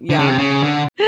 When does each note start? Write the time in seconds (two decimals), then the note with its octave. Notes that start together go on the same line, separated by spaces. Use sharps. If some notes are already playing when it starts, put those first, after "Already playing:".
0.10 D3
0.19 C#3
0.28 C3
0.38 C#3
0.63 D3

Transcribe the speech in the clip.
Yeah.